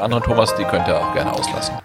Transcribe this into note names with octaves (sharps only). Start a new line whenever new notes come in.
C5
F1 A#4 D5
C5 D#5
F2
D#5 G5
F2 F5 G#5
D#3 G#5 C6
G1 G#5 C6
G5 A#5
G1
D#5 G5